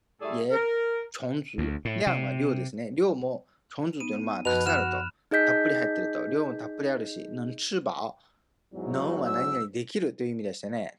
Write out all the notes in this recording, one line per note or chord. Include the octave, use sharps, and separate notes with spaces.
A2 G3 A3 G#4 A4 D5
A#4
D2
A2
C3
B3 D#4 D#7
F#2 B2 F3 B5 F#6 F7
F#4 F6 F#6 E7
D#4 G#4 D#5 G6 B6
E2 G#2 F#3
E6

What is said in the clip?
也充足。量は量ですね。量も充足というのは、まあ、たくさんあると。たっぷり入ってると。量もたっぷりあるし、能吃飽。能は何々できるという意味でしてね。